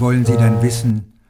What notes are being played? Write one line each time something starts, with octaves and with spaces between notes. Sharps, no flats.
A#2